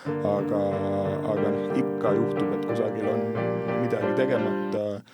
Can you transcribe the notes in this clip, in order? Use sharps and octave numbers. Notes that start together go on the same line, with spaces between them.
G2 D3 A#3
G2 D3 A#3
G2 D3 A#3
G2 D3 A#3
D3 G3 A#3 G4
D3 G3 A#3 G4
D3 G3 A#3 G4
D3 G3 A#3 G4
A#2 A#3 G4 D5
A#2 A#3 G4 D5
A#2 A#3 G4 D5
A#2 A#3 G4 D5
G3 D4 F4 C5
G3 D4 F4 C5